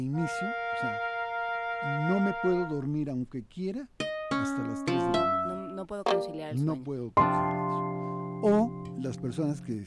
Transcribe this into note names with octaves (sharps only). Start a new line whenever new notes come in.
A#4 F5
D#5
C#4
F3
E5
G3 A3 A#3
C3 F3 D4 C6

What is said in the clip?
inicio, o sea, no me puedo dormir aunque quiera hasta las 3 de la mañana. No, puedo conciliar el sueño. No puedo conciliar el sueño. O las personas que